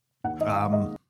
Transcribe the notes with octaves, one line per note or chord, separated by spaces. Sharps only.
D#2 F#5
D#3 D#5
D#3 F5
G#3 D#5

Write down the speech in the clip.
äm,